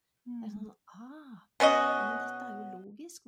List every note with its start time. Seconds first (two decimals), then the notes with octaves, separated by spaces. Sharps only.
1.60 B2 C#4 F#4 D#5